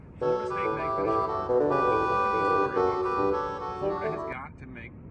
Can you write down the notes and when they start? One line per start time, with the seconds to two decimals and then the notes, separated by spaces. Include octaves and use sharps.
0.21 B2 A4 C#5
0.50 G4 B4
0.64 A2
0.78 E4 G4
0.97 G2
1.06 A2 E4 G4
1.28 F#4 A4
1.49 B2
1.59 D3
1.70 C#3 G4 B4
1.81 B2
1.92 A2
2.33 A2
2.41 G2
2.48 F#2
2.56 G2
2.76 F#2 F#4 A4
3.04 G4 B4
3.18 G2
3.32 A4 C#5
3.61 F#4 A4
3.82 G3
3.89 D4 F#4
4.04 A3
4.17 E4